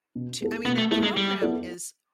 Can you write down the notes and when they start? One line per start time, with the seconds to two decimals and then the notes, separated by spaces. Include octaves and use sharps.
0.15 B2
0.41 G#3 B3 E4 A4
0.65 B2 B3
0.78 A3
0.91 G#3 A3 B3 E4 A4
1.03 G#3
1.15 G3 G#3
1.41 B3 E4 A4 D5